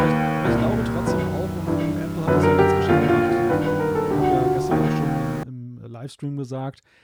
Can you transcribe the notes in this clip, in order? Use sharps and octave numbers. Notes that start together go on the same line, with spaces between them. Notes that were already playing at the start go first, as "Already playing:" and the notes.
Already playing: D#2 D#3 B4
C2 A#2
F#2 D#3 B4
G2 E3
F#2 D3 B4
A#4
G4
D#2 D3 F4
F4
F4
G2 D#3 B4
B4
A#4
A4
D2 D3 G4
F#4
F4
F#4
D#2 D#3